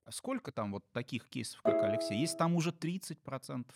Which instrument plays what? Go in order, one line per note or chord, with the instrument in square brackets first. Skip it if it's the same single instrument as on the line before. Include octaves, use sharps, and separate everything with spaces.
[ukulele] E4 G#4 C#5 E5